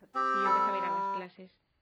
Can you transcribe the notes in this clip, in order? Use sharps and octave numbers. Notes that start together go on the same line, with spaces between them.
C4 G4
G3 A4